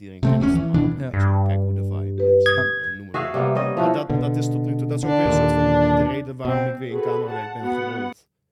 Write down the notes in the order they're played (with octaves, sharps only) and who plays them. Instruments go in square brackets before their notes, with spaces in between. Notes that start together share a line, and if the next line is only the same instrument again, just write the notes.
[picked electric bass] C3 A3 C4
D1 E2 D#3 C#4
E3
D1 B2 E3 D4
[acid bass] G2
[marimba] G4 B4
[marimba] D#6 [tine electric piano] G#6
[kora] F#4 G#4 E5 F5
C3 G3 A#3 B3
G3 C#4 D#5
F3 E4 F#4
[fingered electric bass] B2 D3
[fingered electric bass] D3 [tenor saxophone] D4
[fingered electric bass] D#2 A#2 D3
[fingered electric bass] B2 [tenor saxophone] C4
[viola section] C4 F#4 G#4 A4 B4
F#5 A5
B3 F#4 F#5